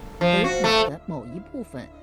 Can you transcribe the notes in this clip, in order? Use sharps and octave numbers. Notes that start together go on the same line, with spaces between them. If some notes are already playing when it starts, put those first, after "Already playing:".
F3
F#4
A3